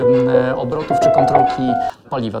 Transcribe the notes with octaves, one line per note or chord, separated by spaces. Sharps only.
B4
C5
F5
E5
F#5
F#5
F5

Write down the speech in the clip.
e, obrotów, czy kontrolki paliwa.